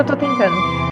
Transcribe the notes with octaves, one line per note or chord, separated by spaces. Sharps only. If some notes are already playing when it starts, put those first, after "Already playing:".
Already playing: A#2 F#3 B3
C6 D6
E2 C3 E3 C6 D6